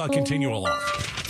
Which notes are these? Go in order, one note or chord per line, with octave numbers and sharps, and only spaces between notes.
C#4
D5 F6 B6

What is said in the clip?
uh, continue along.